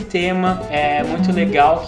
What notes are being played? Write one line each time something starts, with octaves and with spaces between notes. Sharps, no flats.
E5
A4
F#4
B3
F#3
G3
G#4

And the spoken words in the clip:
tema. É muito legal